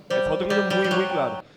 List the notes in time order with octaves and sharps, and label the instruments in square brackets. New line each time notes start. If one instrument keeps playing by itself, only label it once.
[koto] G3 [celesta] C5
[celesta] G5
[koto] G3 [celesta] C5
[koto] G3 [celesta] C5
[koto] G3
[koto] F#3 [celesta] G5
[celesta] G5